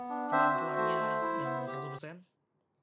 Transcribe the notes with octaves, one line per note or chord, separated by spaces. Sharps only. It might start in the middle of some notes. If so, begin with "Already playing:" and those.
Already playing: B3
D4
C4 C5 E5
F#4
A3
A3
E4
B3
G4